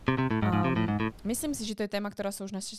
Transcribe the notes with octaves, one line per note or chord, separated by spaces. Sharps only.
C3
C3
A2
G#2
G#2
C3
A2
G#2
A2